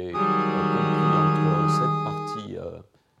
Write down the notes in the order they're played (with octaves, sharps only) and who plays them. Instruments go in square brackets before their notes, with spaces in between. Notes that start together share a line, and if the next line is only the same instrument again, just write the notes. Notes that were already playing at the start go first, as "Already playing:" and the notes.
[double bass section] D#3 [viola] F#3 G3 [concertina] G#4 D#6